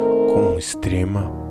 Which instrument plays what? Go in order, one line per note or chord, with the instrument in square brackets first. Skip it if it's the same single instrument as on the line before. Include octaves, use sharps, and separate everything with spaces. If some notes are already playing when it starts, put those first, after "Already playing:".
Already playing: [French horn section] A3 C4 D#4 A#4